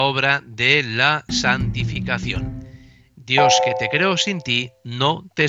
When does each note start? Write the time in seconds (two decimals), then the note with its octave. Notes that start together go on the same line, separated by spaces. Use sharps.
1.29 B3
1.45 G3
1.60 A#2
1.80 F#1
1.95 F#2
2.23 B2
2.36 C3
3.37 C5 E5 F#5 A5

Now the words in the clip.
obra de la santificación. Dios que te creó sin ti, no te